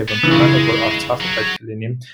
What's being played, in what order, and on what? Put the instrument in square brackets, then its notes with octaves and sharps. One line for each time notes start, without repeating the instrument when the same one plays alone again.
[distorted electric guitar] B3
[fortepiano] E3
[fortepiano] C#3 [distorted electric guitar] G#3
[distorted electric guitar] F#3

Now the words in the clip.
եւ ընդունել է, որ Արցախը պետք է լինի